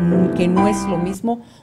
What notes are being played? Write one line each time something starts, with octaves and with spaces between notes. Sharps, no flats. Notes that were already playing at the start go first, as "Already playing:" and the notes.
Already playing: E2
C3 E3 A3
C2 G5 B5